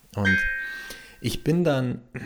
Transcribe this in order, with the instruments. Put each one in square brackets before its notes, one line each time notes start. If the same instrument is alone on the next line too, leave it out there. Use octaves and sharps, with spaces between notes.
[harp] G6 G#6 A#6 C7 C#7 D#7